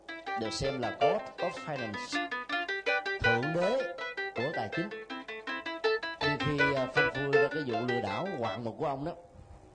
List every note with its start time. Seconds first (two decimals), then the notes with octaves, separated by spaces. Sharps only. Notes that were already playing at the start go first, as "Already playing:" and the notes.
0.09 E4
0.27 G4 D5 G5
0.45 E4
0.64 A4 D5 F5
0.83 E4
1.01 A4 D5 F5
1.19 C4
1.38 G4 C5
1.57 C4
1.76 G4 C5
1.94 B3
2.12 D4 F4
2.31 B3
2.49 D4 F4
2.68 G4
2.86 B4 D5 G5
3.06 G4
3.24 B4 D5 G5
3.43 F4
3.61 B4 E5
3.80 F4
3.98 B4 E5
4.17 G4
4.36 C5 E5
4.40 A5
4.54 G4
4.73 C5 E5 A5
4.91 A3
5.10 C4 E4
5.28 A3
5.47 C4 E4
5.66 E4
5.84 A4 E5 A5
6.03 E4
6.21 A4 E5 A5
6.40 C4
6.58 E4 B4 D5
6.77 C4
6.95 E4 B4 D5
7.15 D4
7.33 A4 C5 F5
7.51 D4
7.69 A4 C5 F5
7.88 G4
8.07 C5 E5
8.26 G4
8.44 C5 E5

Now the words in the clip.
được xem là God of Finance, thượng đế của tài chính. Như khi à, phanh phui ra cái vụ lừa đảo hoạn một của ông đó,